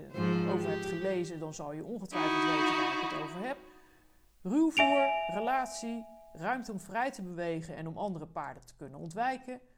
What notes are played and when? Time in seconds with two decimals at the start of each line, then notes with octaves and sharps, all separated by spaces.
0.13 G#2 F3 C5
0.60 G4
2.13 D#4 E4 F#4
4.77 E5 G#5 D7 F7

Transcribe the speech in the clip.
over hebt gelezen, dan zal je ongetwijfeld weten waar ik het over heb. Ruwvoer, relatie, ruimte om vrij te bewegen en om andere paarden te kunnen ontwijken,